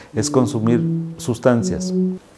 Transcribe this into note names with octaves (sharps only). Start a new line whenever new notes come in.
D3
E3
F#3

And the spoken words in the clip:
es consumir sustancias,